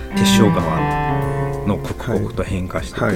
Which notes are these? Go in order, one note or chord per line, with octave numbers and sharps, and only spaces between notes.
G3
E3
D3
C#3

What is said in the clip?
手塩川の刻々と変化してて、はい。